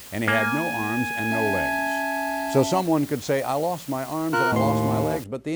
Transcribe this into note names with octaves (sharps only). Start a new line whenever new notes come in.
A#3 G#5
C#4 E5 A5
F4 A#4 F#6
D#2 A2 C6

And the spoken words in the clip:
And he had no arms and no legs. So someone could say, I lost my arms and I lost my legs, but the